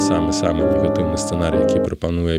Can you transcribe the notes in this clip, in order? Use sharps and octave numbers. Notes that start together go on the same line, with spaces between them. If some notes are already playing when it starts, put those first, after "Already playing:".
Already playing: G#2 E3 G3 D4
G#2 E3 G3 C#4
F#2 D#3 G#3 C4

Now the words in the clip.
самы самы негатыўны сцэнарый які прапануе